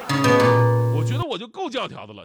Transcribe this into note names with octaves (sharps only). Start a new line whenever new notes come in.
C#3
B2
A#2